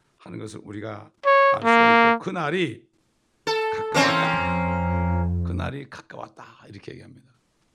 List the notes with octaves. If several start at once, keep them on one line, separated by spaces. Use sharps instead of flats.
C#5
A#3
A4
E3 A#3 C4 C#4
F2